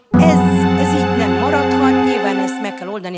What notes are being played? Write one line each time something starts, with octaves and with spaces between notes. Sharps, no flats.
F#2 F3 F#3 B3 C4 G#4 F#5 A5